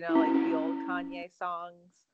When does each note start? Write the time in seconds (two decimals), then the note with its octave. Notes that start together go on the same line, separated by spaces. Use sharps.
0.09 E4
0.15 C#4
0.34 C#4